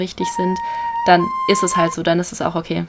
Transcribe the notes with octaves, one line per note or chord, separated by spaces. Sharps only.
A#5
A#5
C6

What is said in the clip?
wichtig sind, dann ist es halt so, dann ist es auch okay.